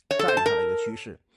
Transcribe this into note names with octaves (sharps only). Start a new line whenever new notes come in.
C#5
A4
C5
A5
A#4